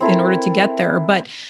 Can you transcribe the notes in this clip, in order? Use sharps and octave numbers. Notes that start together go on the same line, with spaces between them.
C4 E4 A4 A#4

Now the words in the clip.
in order to get there. But